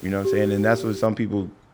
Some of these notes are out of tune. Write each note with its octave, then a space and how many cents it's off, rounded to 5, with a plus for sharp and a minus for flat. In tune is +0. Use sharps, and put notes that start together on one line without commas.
G4 -25